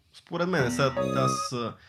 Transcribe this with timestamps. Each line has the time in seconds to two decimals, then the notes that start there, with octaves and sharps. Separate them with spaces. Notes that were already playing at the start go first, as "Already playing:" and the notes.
0.59 E2
0.97 C2 C#5 D#6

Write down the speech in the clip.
според мен, сега аз